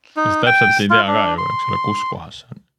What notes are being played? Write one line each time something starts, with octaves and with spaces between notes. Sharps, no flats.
D#4
G5
F4
D4
C6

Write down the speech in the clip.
sest täpselt sest... ei tea ka ju, eks ole, kus kohas see on.